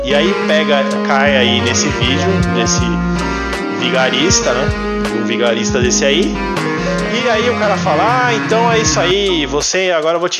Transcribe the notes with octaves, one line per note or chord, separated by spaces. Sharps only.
G#3
G3
G#3
A#3
G#3
G3
G3
F3
F3
G3
F3
G#3
A#3
G#3
G3
D#3
F3
G#3
A#3
G#3
F3
F3
D#3
C#3
C#3
D#3
F3
D#3
C#3